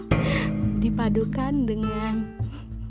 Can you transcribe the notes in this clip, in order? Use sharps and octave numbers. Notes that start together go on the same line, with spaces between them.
G#1 B2 D#3